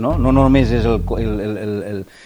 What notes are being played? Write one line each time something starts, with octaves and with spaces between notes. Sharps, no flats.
F#1 F2